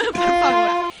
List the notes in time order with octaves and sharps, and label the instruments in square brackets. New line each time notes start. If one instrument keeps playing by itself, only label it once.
[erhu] F4